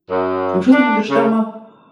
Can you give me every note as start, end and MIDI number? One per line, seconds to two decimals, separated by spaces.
0.10 0.56 42
0.71 0.96 62
1.09 1.26 49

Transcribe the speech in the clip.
в жизни Мандельштама